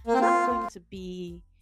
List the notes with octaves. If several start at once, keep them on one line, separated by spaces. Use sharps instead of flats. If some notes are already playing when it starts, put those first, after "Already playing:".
A#3
C4
F4